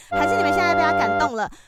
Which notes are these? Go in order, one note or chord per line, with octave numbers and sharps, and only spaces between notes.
G2 F5